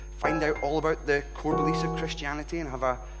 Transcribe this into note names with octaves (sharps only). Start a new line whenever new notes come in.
C5 D5 G5 G#5 E6 G#6
C7
E3 F#4 A#4 C#6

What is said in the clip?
find out all about the core beliefs of Christianity and have a